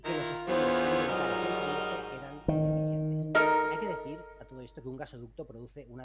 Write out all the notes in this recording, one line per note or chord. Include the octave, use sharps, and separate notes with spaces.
D#3 E4 F4 A#5
E2 D3 B3 C5 C#5
G#2 F#3 G3 A#4 D#5
D#3
D#4 A4 A#4 D#5